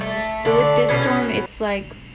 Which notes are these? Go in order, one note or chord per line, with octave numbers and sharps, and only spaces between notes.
A3
D3 A3 D4
B2 C#4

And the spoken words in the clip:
Oh, but with this dorm, it's like